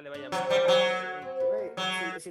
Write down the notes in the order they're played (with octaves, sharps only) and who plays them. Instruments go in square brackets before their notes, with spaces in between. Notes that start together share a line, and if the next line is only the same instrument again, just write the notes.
[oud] D4
[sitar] F#3 [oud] C4
[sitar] G3 [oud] C4
[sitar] F#3 [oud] B3
[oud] C4
B3
A#3
[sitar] F#3 [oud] G#3